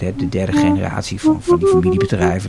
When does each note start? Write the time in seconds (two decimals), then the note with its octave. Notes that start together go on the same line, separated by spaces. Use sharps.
0.15 C#4
0.51 D4
1.24 D#4
1.47 F4
1.62 G4
1.71 F#4
1.84 F#4
1.96 G4
2.20 F#4